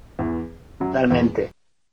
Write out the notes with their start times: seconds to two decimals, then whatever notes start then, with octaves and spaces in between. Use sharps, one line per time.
0.19 E2 E3
0.80 F#2 F#3
1.10 E2 E3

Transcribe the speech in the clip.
Totalmente.